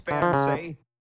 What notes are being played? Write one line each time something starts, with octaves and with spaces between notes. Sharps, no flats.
D3
F3
C#3